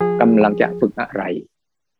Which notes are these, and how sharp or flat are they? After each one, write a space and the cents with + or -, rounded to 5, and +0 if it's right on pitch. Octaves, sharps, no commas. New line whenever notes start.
F3 +20 G#4 -20